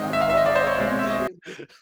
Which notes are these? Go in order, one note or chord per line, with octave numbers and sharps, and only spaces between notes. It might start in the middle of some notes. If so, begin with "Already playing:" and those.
Already playing: G#2 D#3 G#3 C4 D#5
E5
F5
E5
D#5
D5
C5
C#5
B2 G#3 C4
E5
D#5